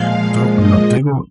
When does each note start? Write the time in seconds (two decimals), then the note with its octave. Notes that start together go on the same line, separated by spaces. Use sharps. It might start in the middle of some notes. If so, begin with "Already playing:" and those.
Already playing: A#2 F3 G#3 F5
0.54 D#5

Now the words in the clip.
to dlatego,